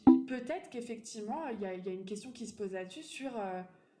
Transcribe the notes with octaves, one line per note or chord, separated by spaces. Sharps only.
C4 E4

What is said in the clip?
peut-être qu'effectivement, il y a, y a une question qui se pose là-dessus sur euh,